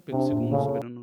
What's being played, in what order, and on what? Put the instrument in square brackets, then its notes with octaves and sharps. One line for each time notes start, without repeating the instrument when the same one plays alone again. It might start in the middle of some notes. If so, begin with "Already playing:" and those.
[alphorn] C3 [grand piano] D4
[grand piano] A#2
[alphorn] C#3 [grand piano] A3